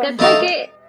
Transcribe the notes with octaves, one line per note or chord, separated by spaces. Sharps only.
A3 D#4 A#4 F5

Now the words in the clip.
¿cachai que